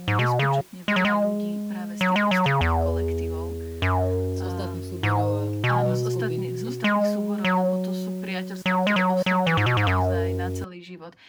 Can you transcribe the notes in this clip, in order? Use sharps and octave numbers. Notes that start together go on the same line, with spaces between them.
G#2
B2
C#3
G#3
F#3
G#3
F#3
G#3
F#3
C#3
E2
F#2
G#2
B2
G#3
F#3
F#3
G#3
F#3
F#3
E3
G#2
B2
G#2
F#2